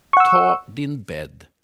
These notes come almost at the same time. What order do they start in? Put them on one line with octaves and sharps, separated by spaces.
C#6 F#5 E6